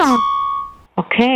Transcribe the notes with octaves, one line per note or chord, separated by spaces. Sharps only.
C#6 D6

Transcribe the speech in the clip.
Ah, okay.